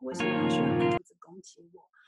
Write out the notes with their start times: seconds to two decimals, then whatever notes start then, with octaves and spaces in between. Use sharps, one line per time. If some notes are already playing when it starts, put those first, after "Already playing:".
0.12 F3
0.19 D#3 A#3 F4 C#5
0.30 F3
0.40 C#3
0.50 D#3
0.61 C#3
0.71 A#2
0.80 A#3 F4